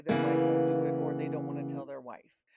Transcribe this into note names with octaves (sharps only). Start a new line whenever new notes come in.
C#3 E3 A#3 B3